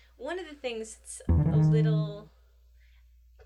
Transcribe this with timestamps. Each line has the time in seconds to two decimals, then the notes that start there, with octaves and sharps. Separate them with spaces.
1.29 E2
1.37 D3
1.46 E3
1.54 D#3